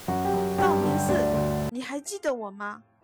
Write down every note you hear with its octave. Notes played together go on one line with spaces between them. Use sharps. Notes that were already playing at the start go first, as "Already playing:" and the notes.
F#2 F#4
G4
F#2
G2 G4
D3
D2 D4
D2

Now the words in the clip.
道明寺，你还记得我吗？